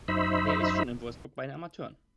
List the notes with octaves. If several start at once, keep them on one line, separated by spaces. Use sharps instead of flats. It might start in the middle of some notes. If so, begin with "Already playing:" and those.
F#2 D#4 C5 E5 B5